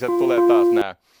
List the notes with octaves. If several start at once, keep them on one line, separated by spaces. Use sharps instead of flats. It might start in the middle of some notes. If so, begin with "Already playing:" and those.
F4
F4